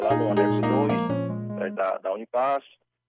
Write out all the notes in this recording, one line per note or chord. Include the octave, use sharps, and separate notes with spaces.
F4
A#2 D#4 G#4
G#3
D#4 G#4
A#2
A#3 D#4
G#3
F3 A#3
A#2 C#4
G#3
G#3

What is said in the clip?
lá no anexo 2, da, da Unipass,